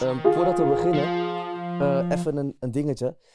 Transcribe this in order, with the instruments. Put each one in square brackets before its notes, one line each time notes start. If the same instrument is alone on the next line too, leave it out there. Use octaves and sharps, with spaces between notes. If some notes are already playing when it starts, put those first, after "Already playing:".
Already playing: [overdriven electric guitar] D#3
[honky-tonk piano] F4 G#4
[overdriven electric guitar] F3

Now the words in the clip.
Ehm, voordat we beginnen, eh, even een, een dingetje.